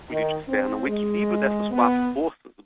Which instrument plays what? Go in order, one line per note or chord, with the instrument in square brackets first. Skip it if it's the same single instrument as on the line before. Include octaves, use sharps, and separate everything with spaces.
[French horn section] D#3
C4
G#3
B3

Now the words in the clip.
política externa. O equilíbrio dessas quatro forças,